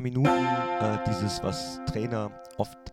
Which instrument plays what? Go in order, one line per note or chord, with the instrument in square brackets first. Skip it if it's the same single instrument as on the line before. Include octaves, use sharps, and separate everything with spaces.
[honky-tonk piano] C4 F4 A5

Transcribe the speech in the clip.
Minuten äh, dieses, was Trainer oft